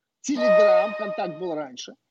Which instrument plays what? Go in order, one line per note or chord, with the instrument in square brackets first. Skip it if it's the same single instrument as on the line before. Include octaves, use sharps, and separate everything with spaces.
[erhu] D#5